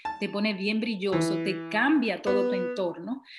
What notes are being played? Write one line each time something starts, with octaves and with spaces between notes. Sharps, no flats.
A5
E3
B3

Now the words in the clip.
te pone bien brilloso, te cambia todo tu entorno,